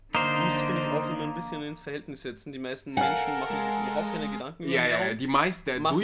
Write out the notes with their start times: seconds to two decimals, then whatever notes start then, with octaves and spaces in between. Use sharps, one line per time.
0.15 D3 A#3 D#4 C5
2.97 A4 A#4 F5 F#5 G#5
3.51 G#3